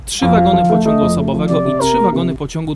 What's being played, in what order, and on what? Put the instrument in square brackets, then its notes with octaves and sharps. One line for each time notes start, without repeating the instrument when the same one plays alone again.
[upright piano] F2 [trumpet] F5
[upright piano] F3
F3
A3
[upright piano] A3 [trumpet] D#5
[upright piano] F2
A3
F3
[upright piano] C3 [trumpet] D5
[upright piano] C3
[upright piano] C3 [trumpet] A#4
[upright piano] A#3
C3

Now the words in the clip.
trzy wagony pociągu osobowego i trzy wagony pociągu